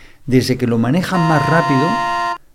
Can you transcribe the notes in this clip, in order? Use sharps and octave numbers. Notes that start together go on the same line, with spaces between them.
F4 A#5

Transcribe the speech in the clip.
desde que lo manejas más rápido